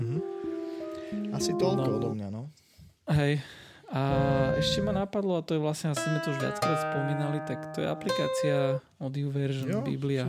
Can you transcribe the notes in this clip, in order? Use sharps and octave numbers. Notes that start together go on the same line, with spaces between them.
F4
G4
E4
D#5
G#3
F4
G4
C#4
D3
A1 D2 D#3 C5
E4
G#3
D#3
C5